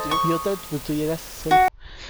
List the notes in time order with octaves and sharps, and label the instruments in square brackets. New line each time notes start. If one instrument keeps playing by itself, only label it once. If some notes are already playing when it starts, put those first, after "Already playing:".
Already playing: [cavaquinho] A4 C5 D#5
C#6
F#4